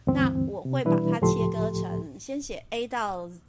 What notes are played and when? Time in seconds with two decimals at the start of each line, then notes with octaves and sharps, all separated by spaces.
0.07 D2 G2 E3 C4
0.65 C3
0.85 B2 E3 G3 D4 E4 B4
1.21 C#2 A2 F3 G4 A4 C6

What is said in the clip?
那我会把它切割成先写 A 到